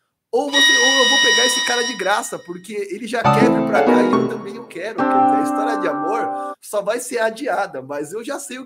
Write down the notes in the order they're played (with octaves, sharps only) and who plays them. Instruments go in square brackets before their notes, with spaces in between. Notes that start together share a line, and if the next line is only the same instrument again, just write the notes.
[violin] B5 A#6
[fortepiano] C#2 D5 F#5 A5 D#6 E6
A3 C4 E4 A4
G#4 A4 C#5 D5 F5 F#5
B3 D#4 F#4 G#4 A#4
C3 A3 C#6
[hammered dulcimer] C4 D4 G4